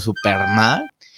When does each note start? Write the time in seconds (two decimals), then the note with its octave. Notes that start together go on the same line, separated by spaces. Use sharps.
0.16 G6
0.23 D#6
0.30 G5